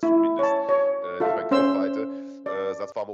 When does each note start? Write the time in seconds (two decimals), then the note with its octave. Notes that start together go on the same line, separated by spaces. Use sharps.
0.03 E4
0.39 C#5 A5
0.69 C#5
1.20 F4 A4 E5 F5
1.51 C#4 C5 C6 E6
2.46 D5